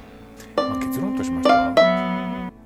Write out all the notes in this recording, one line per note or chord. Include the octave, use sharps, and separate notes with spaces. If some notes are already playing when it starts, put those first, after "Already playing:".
C4 D5
D5 F5
F#3 B3 E5